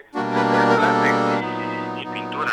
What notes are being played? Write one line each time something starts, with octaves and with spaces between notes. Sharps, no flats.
B2 G3 A#3 D4 F#4
B4
B4
A#4
A#4
B2 G3 A#3 D4 A4
A#2 F#3 B3 D#4
A#2 F#3 B3 D#4